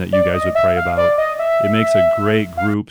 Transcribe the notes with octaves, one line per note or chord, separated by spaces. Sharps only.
D5
D#5
E5
F5
D5
D#5
E5
F5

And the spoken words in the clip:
that you guys would pray about. It makes a great group